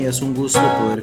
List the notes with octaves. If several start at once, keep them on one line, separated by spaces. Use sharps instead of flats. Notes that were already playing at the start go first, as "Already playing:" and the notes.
Already playing: B2 F#3
B2 F#3 C#4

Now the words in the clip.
es un gusto poder